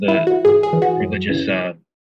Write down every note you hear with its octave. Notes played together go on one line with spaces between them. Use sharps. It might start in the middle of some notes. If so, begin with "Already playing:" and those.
Already playing: G#2
E4
E3
F#4
G#2 G#4
G#4
E3
F#4
F#2
C#3 E3